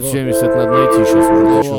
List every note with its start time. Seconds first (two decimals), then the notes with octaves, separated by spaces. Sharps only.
0.22 E4 A4 C5
0.69 D6
1.15 A5